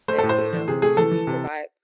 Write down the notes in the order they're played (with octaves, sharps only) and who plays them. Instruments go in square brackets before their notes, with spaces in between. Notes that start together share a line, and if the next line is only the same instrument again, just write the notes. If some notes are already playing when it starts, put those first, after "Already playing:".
[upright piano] A3 C5
A2 A4
C5
A3
E3
C3 G#4
A3 G#4
E3 A4
E3
C3